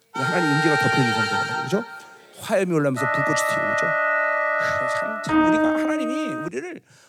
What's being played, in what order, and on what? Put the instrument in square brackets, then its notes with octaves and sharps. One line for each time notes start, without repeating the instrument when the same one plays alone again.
[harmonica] A4 A#4 G5
[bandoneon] D4 D#5 E5
[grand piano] D#4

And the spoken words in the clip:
이 하나님 임재가 덮여 있는 상태란 말이에요, 그렇죠? 화염이 올라오면서 불꽃이 튀고 오죠. 참, 참 우리가 하나님이 우리를